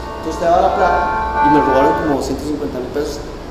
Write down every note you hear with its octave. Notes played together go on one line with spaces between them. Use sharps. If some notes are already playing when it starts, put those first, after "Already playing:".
Already playing: A3 D4 A#5
F4
F5
A3 G5
G5
D4
G5
G5
A3 A5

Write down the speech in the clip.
Entonces te daba la plata y me robaron como 250 mil pesos.